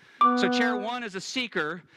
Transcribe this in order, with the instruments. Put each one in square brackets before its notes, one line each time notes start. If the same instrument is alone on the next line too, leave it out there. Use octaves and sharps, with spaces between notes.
[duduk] B3 [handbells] D6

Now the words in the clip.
So, chair one is a seeker.